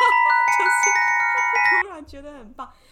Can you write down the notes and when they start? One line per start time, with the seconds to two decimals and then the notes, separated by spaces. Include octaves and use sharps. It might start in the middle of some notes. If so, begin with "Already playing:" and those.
Already playing: B5 B6
0.12 A#5
0.30 F#6
0.48 G#5 C#7
0.66 F#6
0.83 G#5 C#7
0.96 A#6
1.02 F#6
1.08 C#7
1.20 F6 C#7
1.37 B5 C#7
1.55 G#5 B6
1.65 A#6